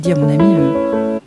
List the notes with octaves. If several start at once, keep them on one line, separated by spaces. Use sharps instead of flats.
C#4
A3
E4
B4
C#4
A3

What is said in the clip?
dit à mon ami, euh,